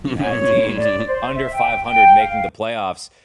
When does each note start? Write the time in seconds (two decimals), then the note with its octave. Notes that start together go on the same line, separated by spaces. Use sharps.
0.23 C#5
0.77 D5
1.07 C5
1.37 E5
1.53 G5
1.83 G5
2.20 F5